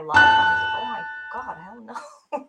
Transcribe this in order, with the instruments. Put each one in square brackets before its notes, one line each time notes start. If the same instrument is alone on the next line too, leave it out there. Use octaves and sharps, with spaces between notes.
[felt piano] A5 F#6